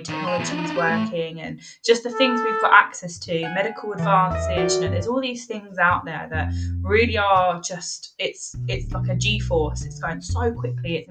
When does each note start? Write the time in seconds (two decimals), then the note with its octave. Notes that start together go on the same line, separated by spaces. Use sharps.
0.09 D#3
0.25 G#5 C6
0.39 E2
0.52 D4 D#4
0.76 G4
0.88 A2 A3
2.12 A4
3.43 F#5 G#5
3.98 E3 A4
4.31 E2 E4 D#5 E5
4.57 F#4 A#4 D5 G5
4.86 G2
6.34 F2
8.54 B2
8.73 D1
8.91 B1
9.81 D3
10.07 F3
10.29 F2
10.55 B2
10.84 D4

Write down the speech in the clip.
technology is working and just the things we've got access to medical advances you know there's all these things out there that really are just it's it's like a g-force. It's going so quickly. It's